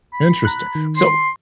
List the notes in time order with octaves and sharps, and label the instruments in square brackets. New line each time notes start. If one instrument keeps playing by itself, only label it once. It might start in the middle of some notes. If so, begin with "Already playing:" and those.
[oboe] B5
[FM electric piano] A#5 F#6
D#3
[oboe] C6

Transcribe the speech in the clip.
Interesting. So,